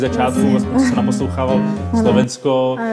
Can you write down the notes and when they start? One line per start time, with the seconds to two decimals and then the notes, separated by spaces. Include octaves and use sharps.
0.06 E2
0.34 B2 G#3 C4
0.63 E2
0.91 B2 G#3 C4
1.20 F2
1.48 C3 D#3 G#3
1.76 F2
2.06 C3 D#3 G#3